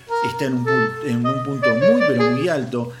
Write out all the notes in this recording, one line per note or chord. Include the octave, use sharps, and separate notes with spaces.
A#4
A4
D#5
D5
C#5
D5
G#4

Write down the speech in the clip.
está en un, en un punto muy pero muy alto.